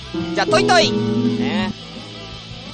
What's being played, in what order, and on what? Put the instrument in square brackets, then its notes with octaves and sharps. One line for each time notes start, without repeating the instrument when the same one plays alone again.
[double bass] F3 [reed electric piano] E4
[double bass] B2 [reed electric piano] G#4
[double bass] A#2 [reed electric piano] G#3
[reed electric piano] B3
G#3